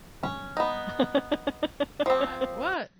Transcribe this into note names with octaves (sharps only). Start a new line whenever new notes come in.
C#4
B3 D#4
F3 C4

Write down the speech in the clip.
what? What?